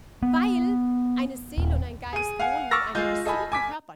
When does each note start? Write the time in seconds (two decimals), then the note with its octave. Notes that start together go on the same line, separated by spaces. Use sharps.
0.23 B3
1.58 D#1
2.13 G#4 D#7
2.40 F5 F#5 G#5
2.71 C#6 D6 E6 F6 A6 A#6
2.95 G#3 F4 G6
3.26 A4 D#5 G#5 B5
3.52 G#5 D6 B6